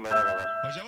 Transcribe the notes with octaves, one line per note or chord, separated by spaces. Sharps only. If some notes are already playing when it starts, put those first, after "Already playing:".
E5 E6 G6